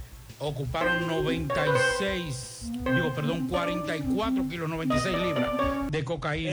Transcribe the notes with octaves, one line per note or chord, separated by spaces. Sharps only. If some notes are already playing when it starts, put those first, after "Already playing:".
D#4 C5
F4
F#4
C4
C#4
C#5
C5
B4
C5
A#3
B3
C4 C5
B3
A#3
C#4
C4
C#4 D5
D4
D#4
D4
C#4
C4
C4
C4
B3 D#5
D5
B3 D5
C4
C#4 C#5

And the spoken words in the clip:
ocuparon 96 digo, perdón, 44 kilos, 96 libras de cocaína.